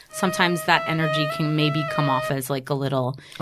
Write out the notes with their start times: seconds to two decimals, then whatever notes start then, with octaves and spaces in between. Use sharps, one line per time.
0.13 D#5
0.71 E5
1.01 D#5
1.30 E5
1.60 E5
1.89 D#5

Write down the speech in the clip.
Sometimes that energy can maybe come off as like a little